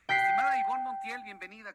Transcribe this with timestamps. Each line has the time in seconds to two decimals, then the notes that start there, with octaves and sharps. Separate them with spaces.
0.09 G5 F#6 B6 C7